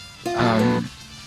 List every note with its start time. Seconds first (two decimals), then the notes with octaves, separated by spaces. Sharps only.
0.26 F4
0.42 F#3 A4
0.59 B3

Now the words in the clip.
Am,